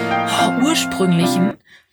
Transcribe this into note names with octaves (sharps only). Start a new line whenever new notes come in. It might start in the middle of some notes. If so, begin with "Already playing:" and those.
Already playing: A2 F3 A#3 D#5 F5
G5
F3 C4 F4 F5
C3 G3 D4 F4